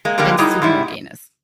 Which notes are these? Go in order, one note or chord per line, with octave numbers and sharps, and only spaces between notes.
G#3 A#3
D3 G3 G#3 A#3 G4
F#3 G3 D#4 E4 G#4
G#2 G3 E4